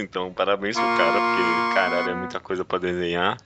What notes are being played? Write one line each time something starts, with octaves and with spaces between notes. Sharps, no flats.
A#3 F4 C6 C#6
B3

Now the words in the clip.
Então, parabéns pro cara, porque, caralho, é muita coisa pra desenhar.